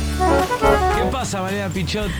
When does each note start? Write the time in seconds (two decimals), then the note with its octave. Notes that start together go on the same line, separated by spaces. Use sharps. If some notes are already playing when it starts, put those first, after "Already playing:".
0.19 F#4
0.26 A2 F#3 A3 C#4 E4
0.39 F#4
0.50 B4
0.61 E2 C#3 G#3 C#4 A4
0.71 G#4
0.80 F#4
0.89 G#4
0.96 E2 B2 F#3 B3